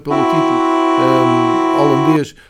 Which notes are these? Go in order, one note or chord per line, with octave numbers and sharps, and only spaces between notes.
C4 E4 F#4